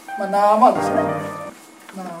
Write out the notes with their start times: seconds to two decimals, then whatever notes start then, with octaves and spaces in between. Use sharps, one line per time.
0.08 G5
0.75 G2 D#3 A#3 F5
0.87 D#5
0.98 D#5
1.09 D5
1.21 D5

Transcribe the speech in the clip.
まあ、ナーマですね。ナー